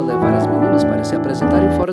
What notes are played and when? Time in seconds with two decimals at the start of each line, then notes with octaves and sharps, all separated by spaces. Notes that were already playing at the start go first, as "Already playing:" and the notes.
Already playing: E3
0.10 F#4
0.21 A2 E4
0.42 D4
0.52 E3
0.62 D4
0.81 A2
1.12 E3
1.41 E2 D4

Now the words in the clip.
levar as meninas para se apresentarem fora